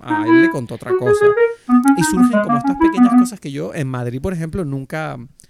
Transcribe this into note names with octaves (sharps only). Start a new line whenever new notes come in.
D#4
E4
F#4
G#4
G#4
A#4
B3
C#4
D#4
B3
G#3
A#3
C#4
E4
B3
A#3
B3